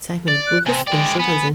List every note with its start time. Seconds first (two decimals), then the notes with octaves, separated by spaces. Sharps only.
0.28 D5 A6
0.47 F#6
0.66 C3 C4 G#5
0.87 G#3 D5 G5
1.19 B3 G#5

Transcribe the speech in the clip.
zeige meine Brust, meine Schultern sind